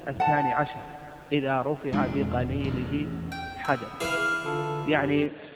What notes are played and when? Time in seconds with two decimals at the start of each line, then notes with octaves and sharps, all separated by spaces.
0.20 F#5 A5
1.93 D#1 F2 G#3 D4
2.21 E1
2.64 A1 E2
3.32 G5
3.65 B3 E6
4.01 E3 G#4 F5 D6 F6
4.45 D3 F4 A4
4.92 F#2 G4